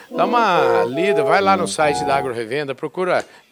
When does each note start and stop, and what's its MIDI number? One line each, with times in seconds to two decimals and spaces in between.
0.12 0.40 59
0.12 0.40 61
0.12 0.40 64
0.12 0.40 71
0.12 0.40 72
0.55 0.83 53
0.55 0.83 70
0.55 0.83 72
0.94 1.36 68
0.94 1.36 76
1.40 1.66 43
1.80 2.23 33
1.80 2.23 41
1.80 2.23 49
1.80 2.23 70
1.80 2.23 78
1.80 2.23 80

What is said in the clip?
dá uma lida, vai lá no site da Agro Revenda, procura